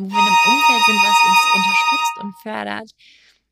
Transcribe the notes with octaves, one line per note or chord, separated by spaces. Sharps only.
A#5 D#6